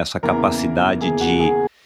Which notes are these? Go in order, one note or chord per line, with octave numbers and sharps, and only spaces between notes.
E2 C#3 E3 A#3 A#4 A#5
E2 C#3 E3 A#3 G#4 G#5
F#4 F#5
G#4 G#5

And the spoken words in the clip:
Essa capacidade de